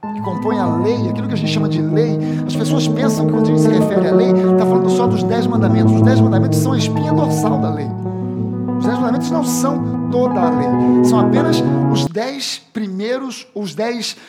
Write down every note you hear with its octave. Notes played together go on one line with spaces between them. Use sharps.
G#3 A5
A2
B5
B3
A5
B3
A2 D#5
G#3
A2
G#3
D#3
D#3
D#3
G#3
D#3
D#3
B3
B3
D#3 C#5
D#3
A3
A3
D#3
A3
D#3
A3
F#3 D#5
F#3
F#3
F#3
F#3
C#3
F#3
B3
A2
F#3
B3
A2
A2 E5
A2
A2
A2
D#3
D#3
A3
A3
D#3 A5
D#3
F#5
D#3
F#5
A3
A2
F#3
F#3
F#3
B3
A2
B3
B3
B3 G#5
E3
E3
B3
B3
E3
A2
B3
G#3
B3
G#5
B3
B4
B2
B2 G#4
B2
F#4
G#3
E4
G#3
B3 E4
C#3
C#3
C#3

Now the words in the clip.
que compõe a lei, aquilo que a gente chama de lei, as pessoas pensam que quando a gente se refere à lei, está falando só dos dez mandamentos. Os dez mandamentos são a espinha dorsal da lei. Os dez mandamentos não são toda a lei, são apenas os dez primeiros, os dez